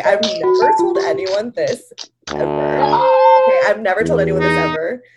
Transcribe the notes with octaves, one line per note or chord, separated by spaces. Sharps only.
D#5
F#4
A5
F4
G4
D2
C5
E2
D#4